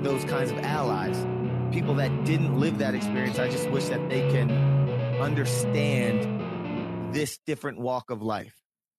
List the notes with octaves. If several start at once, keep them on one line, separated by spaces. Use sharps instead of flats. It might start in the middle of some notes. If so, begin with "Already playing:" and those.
Already playing: D3 F#3 A3
A4
D3 F#3 A3 B4
A4
D3 F#3 A3 G#4
F#4
F4
B2 F#3 A3 F#4
B2 F#3 A3
C#3 F#3 A3 G#4
A4
C#3 F#3 A3
A2 G#3
A2 G#3 G#4
A4
D3 F3 A3 B4
B4
D3 F3 A3 B4
C#3 F#3 A3 B4
A4
C#3 F#3 A3 C#5
B2 A3 B4
C#5
B4
B2 A3 A4
B4
B2 G#3
B2 G#3 B4
A4
A2 F3 A3 G#4
F4
D4
A2 F3 A3 F4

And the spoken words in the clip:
those kinds of allies. People that didn't live that experience, I just wish that they can understand this different walk of life.